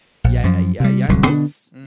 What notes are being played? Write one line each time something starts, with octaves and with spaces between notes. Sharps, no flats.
A#1
F#2 F3
C3 G3
D1 C2 D3 F#3
B2 D3 D4